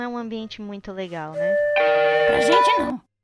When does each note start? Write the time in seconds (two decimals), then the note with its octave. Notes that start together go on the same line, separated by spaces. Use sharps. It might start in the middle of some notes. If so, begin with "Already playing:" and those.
1.34 D5
1.78 A#4 G5
2.52 B4